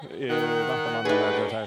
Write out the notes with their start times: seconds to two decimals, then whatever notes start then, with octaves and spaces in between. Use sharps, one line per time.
0.29 D#3 F#5
1.05 G2 A3 D#4 G#4 B4 D5